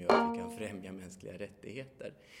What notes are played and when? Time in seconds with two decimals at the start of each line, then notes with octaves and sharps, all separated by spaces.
0.09 A#3 A#4